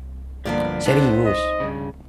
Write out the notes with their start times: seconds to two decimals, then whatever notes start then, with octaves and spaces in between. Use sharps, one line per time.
0.45 G2 D3 F3 A#3 B3 D5
0.86 B3 D4 D#4 A4 C5
1.25 D#5
1.60 G2 C#3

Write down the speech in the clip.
Serius